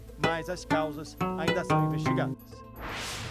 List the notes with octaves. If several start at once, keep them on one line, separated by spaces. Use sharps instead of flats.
B4
D4
F#3
B4
D#3
C3